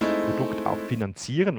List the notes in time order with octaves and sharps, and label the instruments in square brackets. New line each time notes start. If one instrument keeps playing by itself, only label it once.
[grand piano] G#3 A3 C4 D#4 E4